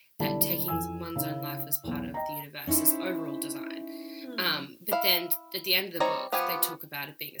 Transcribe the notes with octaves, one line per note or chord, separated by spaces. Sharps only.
B1 D3 G3 E4 D5 A5
F2 E3 G#5 E6
C#3 D#4 E4
B1 E2
D#5 G5 A#5
C#4 D#4 E4 C5
E4 F5
G3 C4 D#4 C#5 A#5
F3 B3 F4 G4 G#5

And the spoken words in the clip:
That taking one's own life as part of the universe's overall design. Hmm. Um, but then at the end of the book, they talk about it being a